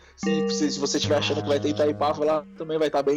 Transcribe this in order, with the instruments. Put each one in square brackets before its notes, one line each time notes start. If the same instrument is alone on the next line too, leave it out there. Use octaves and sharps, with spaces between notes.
[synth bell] G3 A#4
[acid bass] G#2